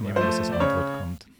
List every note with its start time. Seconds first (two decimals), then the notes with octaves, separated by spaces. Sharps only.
0.16 F3 A3 C5
0.53 D5
0.60 C#3 C#5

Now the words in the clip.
war, nehmen, was als Antwort kommt.